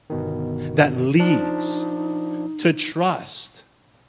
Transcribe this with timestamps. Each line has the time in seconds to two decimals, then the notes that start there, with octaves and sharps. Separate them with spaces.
0.10 G1 B2 D#3
1.19 F3 D4 D#4